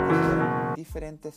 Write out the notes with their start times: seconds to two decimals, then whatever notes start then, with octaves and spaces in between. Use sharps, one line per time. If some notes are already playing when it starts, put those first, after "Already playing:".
Already playing: F#1 F#2 F#4
0.10 E3
0.25 F#1
0.40 B2